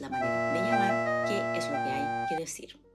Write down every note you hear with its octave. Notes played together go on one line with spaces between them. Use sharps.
G5
A#2 E5
G5
E5
D#5
E5
G5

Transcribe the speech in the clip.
la manera de llamar, qué es lo que hay que decir.